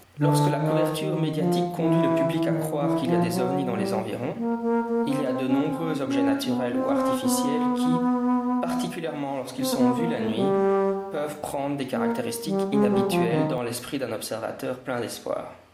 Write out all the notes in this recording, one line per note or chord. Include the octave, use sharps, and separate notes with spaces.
D3
D#3
D#3
F3
E3
E3
D#3
E3
F3
F#3
G3
A#3
A#3
A#3
C4
C4
C#4
C4
C#4
B3
C4
C#4
C4
B3
C4
A#3
B3
A#3
A3
G3
A#3
G3
G#3
G3
F3
D#3